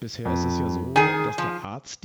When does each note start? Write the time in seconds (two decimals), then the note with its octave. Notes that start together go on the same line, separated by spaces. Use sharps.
0.25 F2
0.96 D#3 G#4 G#5 D#7
1.38 F3